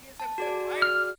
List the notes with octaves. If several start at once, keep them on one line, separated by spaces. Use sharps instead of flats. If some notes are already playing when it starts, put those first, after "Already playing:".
A5
F#4 G#4 D5
F6